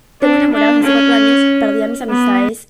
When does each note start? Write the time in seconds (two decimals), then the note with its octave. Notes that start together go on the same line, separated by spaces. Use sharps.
0.21 D4
0.54 D4
0.84 C#4
2.10 B3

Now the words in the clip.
tengo enamorados desde hace cuatro años, perdí a mis amistades.